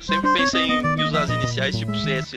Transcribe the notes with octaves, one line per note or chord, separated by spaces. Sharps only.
G3 C5
D4 C5
C4 C#5
C4 D#5
B3 D#5
D#3 D5
A#3 D#5
F3 E5
A#2 D#5
A#2
F#3
A2
G#3 E5
D#3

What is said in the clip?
Sempre pensei em usar as iniciais tipo C.S.